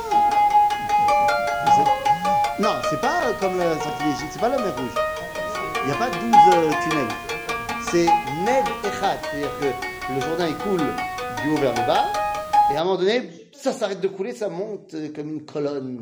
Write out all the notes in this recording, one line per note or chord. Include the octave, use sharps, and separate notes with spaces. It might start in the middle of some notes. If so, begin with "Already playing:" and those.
Already playing: F5
G#4
G#4
G#4
G#4
G#4
D5
F5
G#4
G#4
G#4
G#4
D5
F5
D#5
D#5
A#4
D#5
F#4
F#4
A#4
F#4
F#4
F#4
D#5
A#4
D#5
A#4
D#5
F#4
A#3
F4
A#3
G#4
A#3
F4
A#3
F4
A#3
A#3
A#3
A#3
G#4
G#4
A#3
A#3
B3
D#4
D#4
B3
F#4
F#4
F#4
B3
B3
B3
B3
F#4
B3
D#4
F#4
B3
G#5
D#5
D#5
G#5